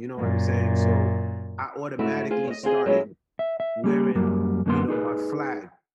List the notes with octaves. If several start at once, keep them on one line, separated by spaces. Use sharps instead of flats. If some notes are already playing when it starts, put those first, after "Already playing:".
F#2 A#2
G#2 A3 E4 F#4
F4 G#4 C5
C#5 D#5
C4 F4 G#4 D#5
F#3 G#3 C#4 E4 F4
E5
E5
G3 A#3 G4
F#2 F#3 G3 A#3
F#2 D3 A#3 B3 C6
D#4 G#4 B4